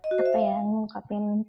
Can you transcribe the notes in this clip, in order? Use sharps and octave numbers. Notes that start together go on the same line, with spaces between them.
D#5
F#4
C5
E5
F5